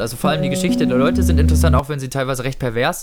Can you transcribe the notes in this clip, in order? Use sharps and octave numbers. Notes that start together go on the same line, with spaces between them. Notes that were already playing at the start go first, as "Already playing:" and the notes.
F#3
B3
D#2
D3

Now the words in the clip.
Also vor allem die Geschichte der Leute sind interessant, auch wenn sie teilweise recht pervers